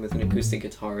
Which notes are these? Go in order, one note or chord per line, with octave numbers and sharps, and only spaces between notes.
E2
F#2
G2
A2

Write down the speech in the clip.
with an acoustic guitar